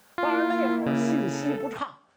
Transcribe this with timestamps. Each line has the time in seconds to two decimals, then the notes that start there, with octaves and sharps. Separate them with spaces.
0.18 A#3 E4 F4
0.86 C#3
1.26 A4